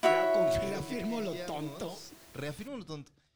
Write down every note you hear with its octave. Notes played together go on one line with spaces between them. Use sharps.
E4 F#4 C#5 E5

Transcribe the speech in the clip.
Reafirmo lo tonto. Reafirmo lo tonto.